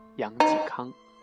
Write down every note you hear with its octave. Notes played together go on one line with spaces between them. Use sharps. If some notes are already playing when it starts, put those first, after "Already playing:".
D#4